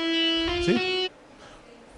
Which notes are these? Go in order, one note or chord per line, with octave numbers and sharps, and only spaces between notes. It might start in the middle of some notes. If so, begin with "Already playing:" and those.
Already playing: E4
F4
F#4